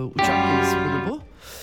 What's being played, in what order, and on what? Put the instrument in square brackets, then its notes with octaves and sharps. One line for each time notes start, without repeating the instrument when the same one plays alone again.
[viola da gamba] F#2 G3 F4 [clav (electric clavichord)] G4